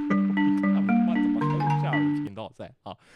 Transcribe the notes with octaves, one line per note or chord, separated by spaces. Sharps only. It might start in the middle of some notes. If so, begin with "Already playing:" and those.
Already playing: D4
G3
D4
G3
A#3
D4
D3 C6
A#5
G#5
D3 A#5
D4